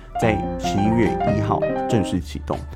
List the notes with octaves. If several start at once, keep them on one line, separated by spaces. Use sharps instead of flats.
F5
F2 G5
C4
F2 F5
G5
F2
A#5
G3 G5
F5
D#3 D#5
G3
D#5
C4
G5
D#4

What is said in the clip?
在十一月一号。正式启动，